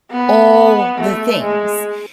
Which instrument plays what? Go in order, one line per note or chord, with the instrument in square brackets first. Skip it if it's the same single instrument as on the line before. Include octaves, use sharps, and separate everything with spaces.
[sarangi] B3
A3
G#3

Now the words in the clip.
all the things